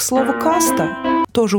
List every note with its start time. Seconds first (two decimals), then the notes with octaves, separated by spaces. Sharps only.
0.17 A#2
0.52 E4
0.66 C4
1.04 E4